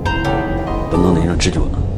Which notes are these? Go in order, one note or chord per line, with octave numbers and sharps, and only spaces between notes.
C4 E4 C5 A#5 C6
E2 G4 A4 C#5 F#5 G5
D#3
D#5 C6
G#4 A5 D6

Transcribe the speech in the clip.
本能的一种直觉呢，